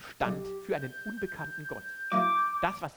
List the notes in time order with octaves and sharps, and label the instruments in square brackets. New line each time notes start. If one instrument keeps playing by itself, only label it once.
[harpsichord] B1 A4 [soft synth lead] G4
[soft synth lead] G6
[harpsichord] F#3 A#3 E4 [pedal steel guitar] D6